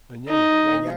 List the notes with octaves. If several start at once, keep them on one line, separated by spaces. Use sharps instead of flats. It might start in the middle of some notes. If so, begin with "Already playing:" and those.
D#4